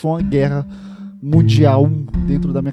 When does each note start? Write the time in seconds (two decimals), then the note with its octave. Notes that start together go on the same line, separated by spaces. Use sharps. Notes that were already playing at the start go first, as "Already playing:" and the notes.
0.19 G3
1.33 A2
2.14 F3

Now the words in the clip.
foi uma guerra mundial dentro da minha